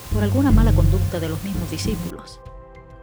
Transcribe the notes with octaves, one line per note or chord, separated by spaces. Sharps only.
G2
F#1 D#3
G1
G1
F3